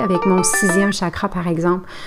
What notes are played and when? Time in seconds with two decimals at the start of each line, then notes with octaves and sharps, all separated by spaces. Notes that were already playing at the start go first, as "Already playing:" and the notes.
Already playing: D6
0.15 A4
0.22 A#4 D7
0.38 A4
0.53 G4 A6
0.69 E4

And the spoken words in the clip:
avec mon sixième chakra par exemple,